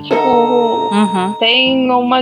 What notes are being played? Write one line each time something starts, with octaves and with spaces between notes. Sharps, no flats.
D#4 A4 A#4 F#5 A#5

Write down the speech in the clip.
Tipo, uhum. Tem uma